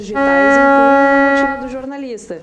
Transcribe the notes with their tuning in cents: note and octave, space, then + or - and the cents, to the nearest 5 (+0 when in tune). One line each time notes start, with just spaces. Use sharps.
C#4 +0